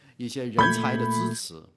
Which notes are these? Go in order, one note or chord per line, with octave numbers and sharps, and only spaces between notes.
A#2 A3 B5 G6 G#6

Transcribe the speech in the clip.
一些人才的支持。